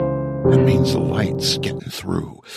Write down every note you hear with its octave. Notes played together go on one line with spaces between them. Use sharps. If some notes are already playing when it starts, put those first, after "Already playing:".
Already playing: C#2 C#3 E3 C5
F#1 E2 C3